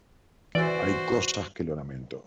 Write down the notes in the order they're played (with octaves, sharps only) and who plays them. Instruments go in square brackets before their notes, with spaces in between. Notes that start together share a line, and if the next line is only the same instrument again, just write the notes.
[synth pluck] E3 D5 [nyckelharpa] F#4 C5